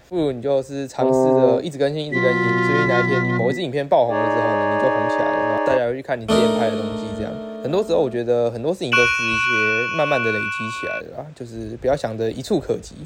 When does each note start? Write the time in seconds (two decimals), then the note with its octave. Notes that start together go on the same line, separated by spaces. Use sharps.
1.00 C3
2.12 B2 F#3 F4 B6
4.09 D#4 G#4 C#5 D5
6.29 A3 D4 D#4 A#4
8.92 C#6 F#6 D7 E7 F#7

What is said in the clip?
不如你就是尝试着一直更新，一直更新，所以哪一天你某一支影片爆红了之后呢，你就红起来了，然后大家会去看你之前拍的东西，这样。很多时候我觉得很多事情都是一些慢慢的累积起来的啦，就是不要想着一触可及。